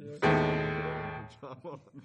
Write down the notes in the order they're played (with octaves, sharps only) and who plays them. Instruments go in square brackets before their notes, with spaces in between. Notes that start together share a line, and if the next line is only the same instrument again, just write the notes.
[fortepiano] D#2 A2 G#3 B3